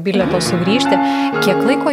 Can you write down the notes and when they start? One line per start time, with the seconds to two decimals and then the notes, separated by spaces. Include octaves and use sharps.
0.21 D2 E3
0.45 A#2
0.64 C#4
0.85 F5 A5 F#6
1.33 D#3 A#3 G#4 F6
1.53 C#4